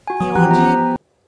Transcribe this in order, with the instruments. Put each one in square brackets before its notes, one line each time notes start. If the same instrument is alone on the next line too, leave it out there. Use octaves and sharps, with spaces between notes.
[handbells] F#4 G#5
[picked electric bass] F#3 [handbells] D#6
[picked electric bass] E3 [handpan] F3 G4 [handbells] F#5 A#5 F#6
[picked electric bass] B3 [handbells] A#5